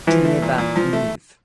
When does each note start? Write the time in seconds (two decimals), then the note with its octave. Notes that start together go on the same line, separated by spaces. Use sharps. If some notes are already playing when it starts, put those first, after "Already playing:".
0.07 E3 F3
0.25 A3
0.42 A#2
0.58 A#2
0.76 F3
0.93 A3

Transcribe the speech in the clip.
to never move.